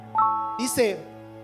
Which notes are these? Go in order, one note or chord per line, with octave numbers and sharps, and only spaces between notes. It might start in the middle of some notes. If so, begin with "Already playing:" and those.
A5 C#6 E6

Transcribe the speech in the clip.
Dice,